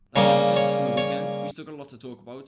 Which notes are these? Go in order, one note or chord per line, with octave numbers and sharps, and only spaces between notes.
C#3 G3 A#3 C#5
C#5
C#5